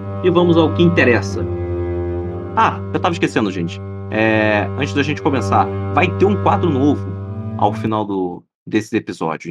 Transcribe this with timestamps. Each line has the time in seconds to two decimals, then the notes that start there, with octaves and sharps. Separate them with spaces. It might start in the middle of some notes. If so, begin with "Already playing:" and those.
Already playing: G2
0.35 G2
1.32 F2
2.28 G2
3.23 G2
4.19 G2
5.16 G2
5.64 G2
7.08 A2